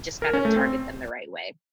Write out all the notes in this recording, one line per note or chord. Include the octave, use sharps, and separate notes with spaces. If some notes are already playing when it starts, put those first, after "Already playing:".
A#4
C#4
A3
C4